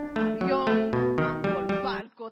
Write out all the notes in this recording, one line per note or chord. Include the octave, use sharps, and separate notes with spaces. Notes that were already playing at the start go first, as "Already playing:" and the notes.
Already playing: D4
A3
F#3
A3
B2
D#3
G3
G3